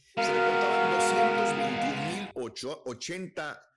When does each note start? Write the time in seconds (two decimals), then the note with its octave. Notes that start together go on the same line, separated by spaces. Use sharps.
0.17 G#3 B3 F#4 A#4 F5